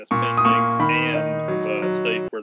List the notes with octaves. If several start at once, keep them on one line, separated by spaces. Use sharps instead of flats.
A#2 C#6
D#6
A#3 C#6
D#3 B5
D#4
F#3
F#3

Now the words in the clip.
is pending and the state where